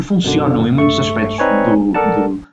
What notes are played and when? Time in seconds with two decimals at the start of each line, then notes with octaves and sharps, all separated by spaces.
0.24 F#2 B2 D3
0.78 G2 A3 C#6
1.38 C4 D#4 B4 C#5 D5 G#5
1.94 A4 A#4 D5 F#5 A5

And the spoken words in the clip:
funcionam em muitos aspectos do, do,